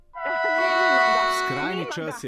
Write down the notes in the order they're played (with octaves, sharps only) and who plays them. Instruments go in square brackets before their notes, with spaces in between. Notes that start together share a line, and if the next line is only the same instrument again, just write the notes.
[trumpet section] E5 F#5 B5
[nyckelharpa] F#4